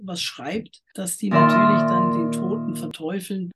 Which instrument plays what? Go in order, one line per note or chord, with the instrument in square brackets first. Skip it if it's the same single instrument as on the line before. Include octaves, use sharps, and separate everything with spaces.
[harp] A#2 D#3 D5 E5 F5 C6